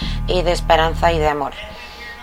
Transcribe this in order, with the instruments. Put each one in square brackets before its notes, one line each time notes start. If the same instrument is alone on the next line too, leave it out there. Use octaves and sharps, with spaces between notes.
[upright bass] D#1 D#2